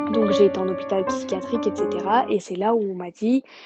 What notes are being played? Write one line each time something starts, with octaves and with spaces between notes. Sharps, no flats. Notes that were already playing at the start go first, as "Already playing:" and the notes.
Already playing: D4 D5
C#5
D5
C#4 C#5
C#5
C4 C5
C#4 C#5
D4 D5
G#3 G#4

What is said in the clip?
Donc j'ai été en hôpital psychiatrique et cetera et c'est là où on m'a dit